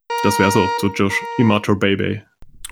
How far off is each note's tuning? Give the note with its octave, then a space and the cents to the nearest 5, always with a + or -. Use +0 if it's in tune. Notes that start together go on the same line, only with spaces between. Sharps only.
A#4 +15
A#4 +5